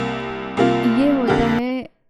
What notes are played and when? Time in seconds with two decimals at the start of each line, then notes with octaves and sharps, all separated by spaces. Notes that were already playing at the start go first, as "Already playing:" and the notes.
Already playing: C2 C3 A#3
0.57 C2 C3 A#3 F4
1.27 F2 D3 A#3 G4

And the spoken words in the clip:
ये होता है